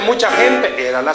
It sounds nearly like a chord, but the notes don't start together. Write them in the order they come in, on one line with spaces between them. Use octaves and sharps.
A4 C#4 D4 F#4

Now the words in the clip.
mucha gente era la